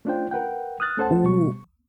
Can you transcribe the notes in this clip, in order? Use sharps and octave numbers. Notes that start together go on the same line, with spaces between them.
A3 C#4 D4 F4 C5 G5
A#4 B4 F#5 G5
D#6 F6 F#6 A6
A3 C#4 A4 C5 F#5 A5
B2 G3 C#6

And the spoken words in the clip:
у